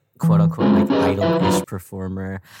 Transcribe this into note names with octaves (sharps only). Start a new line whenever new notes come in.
E3
F#3 G#3 A3 C4 C#4 F4
C#4 G4 G#4 B4 D#5
F3 E4 B4 E5
F2 F#3 D4 F4 B4 A#5